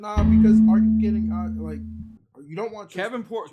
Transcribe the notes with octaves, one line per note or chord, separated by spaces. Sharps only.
E2 A3